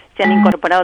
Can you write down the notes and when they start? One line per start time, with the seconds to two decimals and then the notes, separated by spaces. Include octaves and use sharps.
0.24 G#3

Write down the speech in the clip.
se han incorporado